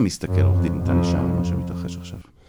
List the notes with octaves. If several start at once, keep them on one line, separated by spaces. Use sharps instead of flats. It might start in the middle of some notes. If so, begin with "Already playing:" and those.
F#2
F2
F2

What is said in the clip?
מסתכל, עורך דין ניתן ישר, על מה שמתרחש עכשיו?